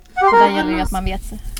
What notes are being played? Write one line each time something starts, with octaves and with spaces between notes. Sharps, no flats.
F#5
G4
C6
A#4